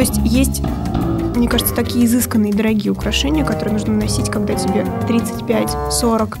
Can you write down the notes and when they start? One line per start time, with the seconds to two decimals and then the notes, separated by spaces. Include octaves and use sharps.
0.01 C#2
0.64 A#1
0.94 A1
1.52 G2
2.93 C2
3.30 D#3
3.67 A1
4.01 G#2 C3
4.50 F#3 C4
4.90 G#2 A#3
5.49 D3